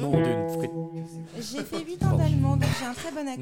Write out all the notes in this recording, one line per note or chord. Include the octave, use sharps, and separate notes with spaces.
E3
D1